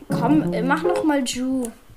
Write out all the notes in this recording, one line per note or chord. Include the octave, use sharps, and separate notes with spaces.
D3 E3 F3 G#3 C#4
F3
G#4 C5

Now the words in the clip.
Komm, äh, mach noch mal Ju.